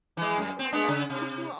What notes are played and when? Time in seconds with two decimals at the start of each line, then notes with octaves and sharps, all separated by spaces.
0.17 E3 G#3
0.38 F#2
0.59 C4
0.72 G#3 B3 D4
0.88 C#3
1.10 C3